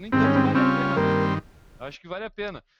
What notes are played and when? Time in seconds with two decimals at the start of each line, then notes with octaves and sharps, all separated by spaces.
0.12 G#2 D#3 G3 C4
0.24 C#4
0.36 C4
0.54 C#3 G3 C4 C#4 F4
0.96 G2 D#3 G3 A#3 C4